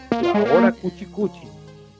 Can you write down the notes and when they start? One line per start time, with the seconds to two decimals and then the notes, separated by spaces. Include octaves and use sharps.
0.12 A#3
0.23 F4
0.34 G#3
0.46 A#3